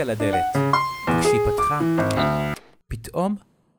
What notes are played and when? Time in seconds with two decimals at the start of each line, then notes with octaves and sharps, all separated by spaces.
0.20 D4
0.33 F#5
0.54 C#3
0.73 C6
1.07 E2
1.25 G#4
1.58 D6
1.80 E3
1.98 G#1
2.17 D2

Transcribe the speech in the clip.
על הדלת, וכשהיא פתחה, פתאום